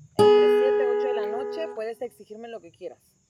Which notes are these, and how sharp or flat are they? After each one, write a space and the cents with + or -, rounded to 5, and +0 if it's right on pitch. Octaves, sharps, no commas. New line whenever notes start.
B3 -15 G#4 +5